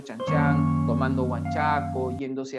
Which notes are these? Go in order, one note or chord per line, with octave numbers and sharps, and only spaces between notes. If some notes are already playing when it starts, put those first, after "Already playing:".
C5
F#2 D#3 A#3 C#4 C#5
F5